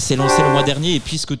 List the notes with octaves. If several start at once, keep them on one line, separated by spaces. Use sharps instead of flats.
D4 F#4 G4 C5 G5